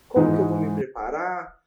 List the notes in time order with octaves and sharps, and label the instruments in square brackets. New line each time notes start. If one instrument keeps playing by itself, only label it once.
[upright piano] G#2 E3 G#3 D#4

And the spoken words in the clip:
como que eu vou me preparar.